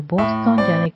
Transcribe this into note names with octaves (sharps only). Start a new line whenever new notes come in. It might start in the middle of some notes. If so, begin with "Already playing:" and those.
A2 E5
C4 D5